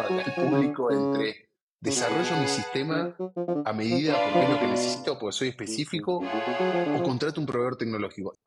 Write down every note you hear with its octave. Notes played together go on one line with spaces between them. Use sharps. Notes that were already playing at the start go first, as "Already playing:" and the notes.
Already playing: F#4 C#5 G#5
F#3
F3
C#3
D3
C#3
C#3
B2 G#4 B4 F#5 A5
A2
B2
C#3
D3
F3
F#3
F3
F3
D3
F3
D3 D4 F4 B4 D5 F5
F3
D3
B2
A2
G#2
F#2 A3 F4 G#4 C#5 F#5
A2
B2
F#3
F3
D3
F3